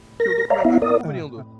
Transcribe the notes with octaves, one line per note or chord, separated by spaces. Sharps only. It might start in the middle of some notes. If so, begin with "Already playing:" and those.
A#4 A#6
C#5 D5 E5 F5 A#5
B3 E4 E5 F5
A#4 D5 D#6